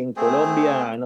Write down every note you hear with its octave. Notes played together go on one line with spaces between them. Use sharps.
A3 C4 G#4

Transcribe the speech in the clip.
en Colombia,